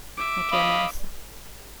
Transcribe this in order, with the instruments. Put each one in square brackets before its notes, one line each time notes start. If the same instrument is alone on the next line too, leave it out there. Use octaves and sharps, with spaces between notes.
[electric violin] E5 D6
[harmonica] D#5 F5 B5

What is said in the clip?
media massa.